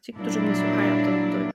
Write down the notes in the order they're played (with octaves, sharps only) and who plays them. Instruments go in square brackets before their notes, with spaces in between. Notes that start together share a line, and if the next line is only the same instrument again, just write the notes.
[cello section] A#2 F#3 G3 A#3 D4 E4